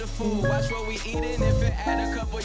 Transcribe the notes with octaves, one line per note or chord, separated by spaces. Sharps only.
G#3 A3
A#2 C#3 C#5 G#6
B5 C#7
D#4 A#4 G#5
G1 G#2 C3 C5
C#4 E4 F5 G5 A#5 A#6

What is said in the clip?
the food. Watch what we eating. If it add a couple